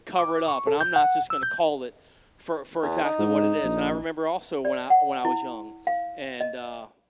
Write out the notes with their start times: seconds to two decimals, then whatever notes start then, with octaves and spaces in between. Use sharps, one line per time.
0.19 D6
0.48 C#6
0.67 A4
0.81 G6
0.96 F#5
1.30 E6
1.43 G6
2.82 E2
3.04 D#4
3.19 G#2
3.64 A#1
4.65 D5
4.90 F#5
5.25 E4
5.87 F5
6.41 D#5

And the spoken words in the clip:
cover it up, and I'm not just going to call it for, for exactly what it is. And I remember also when I, when I was young, and uh,